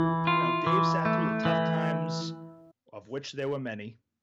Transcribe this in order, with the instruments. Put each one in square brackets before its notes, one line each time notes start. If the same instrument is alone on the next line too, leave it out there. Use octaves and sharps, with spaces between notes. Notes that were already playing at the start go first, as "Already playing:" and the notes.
Already playing: [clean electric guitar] E3 [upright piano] E4
[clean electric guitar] F4
E3
A3
E3